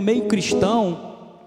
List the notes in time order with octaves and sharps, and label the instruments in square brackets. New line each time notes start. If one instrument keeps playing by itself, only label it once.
[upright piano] G#3
G#3 B3